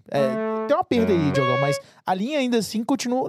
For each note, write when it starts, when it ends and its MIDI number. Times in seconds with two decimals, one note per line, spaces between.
0.17 0.67 57
0.95 1.30 42
1.34 1.75 73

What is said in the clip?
É, tem uma perda aí, Diogão, mas a linha ainda assim continua.